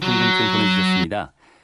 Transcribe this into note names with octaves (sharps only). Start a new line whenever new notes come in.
F#3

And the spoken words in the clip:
궁금증 보내주셨습니다.